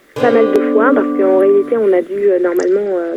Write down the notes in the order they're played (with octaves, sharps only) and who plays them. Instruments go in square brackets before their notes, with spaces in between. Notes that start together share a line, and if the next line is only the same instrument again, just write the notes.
[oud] D3 B3 C4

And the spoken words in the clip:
pas mal de fois parce qu'en réalité, on a dû euh, normalement,